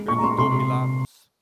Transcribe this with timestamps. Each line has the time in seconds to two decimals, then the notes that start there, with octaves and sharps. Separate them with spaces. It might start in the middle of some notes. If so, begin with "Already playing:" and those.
Already playing: G#3
0.08 A#2 C#6
0.18 A#5
0.23 G#3 C6
0.38 C3 C6